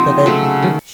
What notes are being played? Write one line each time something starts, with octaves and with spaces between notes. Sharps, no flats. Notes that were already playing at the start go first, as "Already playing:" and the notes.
Already playing: C3 F3 A#3 C4 D#4 F#5
C#3 F#3 A3
D#3